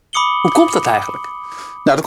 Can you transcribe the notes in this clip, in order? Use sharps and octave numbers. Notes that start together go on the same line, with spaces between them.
B5 D6 D#6 C#7 F#7 G7